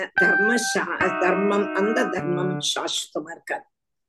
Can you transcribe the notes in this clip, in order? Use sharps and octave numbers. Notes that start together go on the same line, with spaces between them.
G5
D#4 F#4 E5
D3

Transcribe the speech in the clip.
தர்மசா தர்மம் அந்த தர்மம் சாஸ்வதமா இருக்காது.